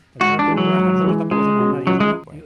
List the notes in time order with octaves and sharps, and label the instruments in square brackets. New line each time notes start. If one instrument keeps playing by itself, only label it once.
[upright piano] G#2 [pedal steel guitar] F#4
[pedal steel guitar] D4
[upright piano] E3 G#3
[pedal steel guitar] F#3
[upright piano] G#2
E3 G#3
[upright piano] C#2 [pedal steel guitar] G#3
[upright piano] B2 F#3 C#4
[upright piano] C#2 [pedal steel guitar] F#3
[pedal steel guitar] G#3